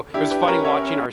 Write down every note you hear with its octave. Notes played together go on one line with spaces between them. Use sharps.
D4 E4 G4
G4 B4
B4
C#4 A#4 C#5
C#5 E5